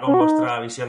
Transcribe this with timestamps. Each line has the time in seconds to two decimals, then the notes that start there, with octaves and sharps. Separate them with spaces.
0.07 C#4
0.14 F#4
0.21 D#4